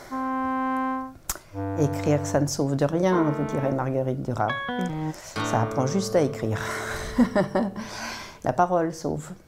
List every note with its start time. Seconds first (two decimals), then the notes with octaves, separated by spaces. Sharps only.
0.12 C4
1.52 G2
3.12 D#3 A3 A#4 C6
4.50 C#5
4.69 B3
4.89 D#3
5.36 A2 D4 A#5